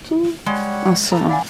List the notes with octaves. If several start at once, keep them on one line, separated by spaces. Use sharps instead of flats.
G3 G#3 C#5 F#5
A4 A#5
E4 D5 F5 F#5 G#5